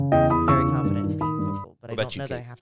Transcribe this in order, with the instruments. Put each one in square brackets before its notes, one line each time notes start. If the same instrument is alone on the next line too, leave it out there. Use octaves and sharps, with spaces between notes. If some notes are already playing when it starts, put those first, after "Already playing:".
Already playing: [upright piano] C#3
E2 D#5 G5
E2 B5 D#6
C#3 C#6 E6
D#3
G2
D#3
D#3 B5 D#6
G2